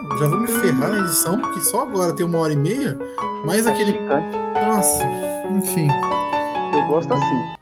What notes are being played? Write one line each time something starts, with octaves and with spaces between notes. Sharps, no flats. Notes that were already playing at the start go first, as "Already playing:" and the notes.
Already playing: D6
G#3 C#6
B3 D6
B3 F#6
E4
F#6
E4 E6
E4
C#4 C#6
B4
C#4
G#3
B4
G#4
C#4
B4
C#6
G#3 B5
G#3
G#3 A5
G#3
G#3 G#5
A4
A4 F#5
D4
F#3 G#5
D4
F#3
F#3
F#3 A5
C#6
D4 B5
D4 A5
F#3 G#5
A5
E3 G#5
C#3
B5
E3 A5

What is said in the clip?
Eu já vou me ferrar Uhum. na edição, que só agora tem uma hora e meia, mas é aquele. gigante. Nossa, enfim. Eu gosto assim.